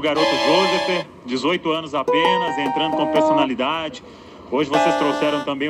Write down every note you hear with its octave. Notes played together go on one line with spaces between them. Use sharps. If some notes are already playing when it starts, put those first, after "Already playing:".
E4 C#5 D5 G#5 A5 C6
B4
A#5
G5
G5
D#4
D#4
D4 C5 E5 G#5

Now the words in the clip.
garoto Joseph, 18 anos apenas, entrando com personalidade. Hoje vocês trouxeram também